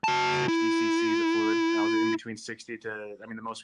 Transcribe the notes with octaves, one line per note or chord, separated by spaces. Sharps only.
F#4 A5
E4